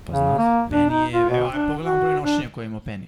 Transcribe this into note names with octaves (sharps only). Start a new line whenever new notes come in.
C#3
A#3
D4
D#4
F4
B2
D4
F#4
D4